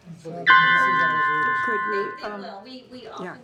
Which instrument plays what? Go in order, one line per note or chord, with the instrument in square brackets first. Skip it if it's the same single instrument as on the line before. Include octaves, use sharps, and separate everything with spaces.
[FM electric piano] C6 F#6 G6 A6 B6